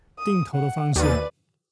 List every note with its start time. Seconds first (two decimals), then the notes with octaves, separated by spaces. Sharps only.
0.18 D#6
0.54 F#5
0.96 D#2 B4 D5 A6 D#7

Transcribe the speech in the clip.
定投的方式，